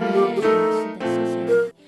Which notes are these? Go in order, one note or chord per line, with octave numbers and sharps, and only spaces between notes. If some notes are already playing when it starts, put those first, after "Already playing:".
Already playing: G3 A#3 F4 A4
G4
G4
A3 D#4 A4 A#4
A#2 F3 A3 C4
A#4